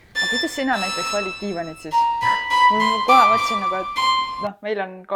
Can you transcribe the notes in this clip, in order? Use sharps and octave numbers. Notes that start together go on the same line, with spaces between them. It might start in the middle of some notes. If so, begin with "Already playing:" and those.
A6
E6
A#5
B5
B5
C6
D6
D6
C6